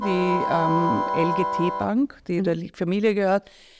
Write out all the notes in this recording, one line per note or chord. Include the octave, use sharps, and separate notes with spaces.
G3 E4 B4 C6